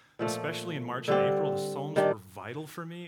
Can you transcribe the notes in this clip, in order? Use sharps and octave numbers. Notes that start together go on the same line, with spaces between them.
A#2 F3 A3
D3 G3 C4 G4
D#3 G3 D4 G4